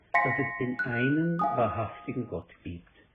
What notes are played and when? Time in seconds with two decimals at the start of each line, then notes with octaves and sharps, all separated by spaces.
0.14 F5 G#5 C6 A#6 B6 C#7
0.79 F#6
1.39 F5 G#5 D#6